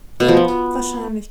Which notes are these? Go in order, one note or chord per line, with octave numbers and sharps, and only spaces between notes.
B2
F3
B3